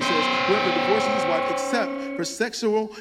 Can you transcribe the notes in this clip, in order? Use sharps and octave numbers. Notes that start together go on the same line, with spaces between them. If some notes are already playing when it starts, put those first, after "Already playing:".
C#4 C5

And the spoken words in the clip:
says, Whoever divorces his wife except for sexual